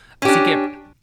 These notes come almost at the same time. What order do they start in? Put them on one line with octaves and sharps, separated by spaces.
C#4 G4 D4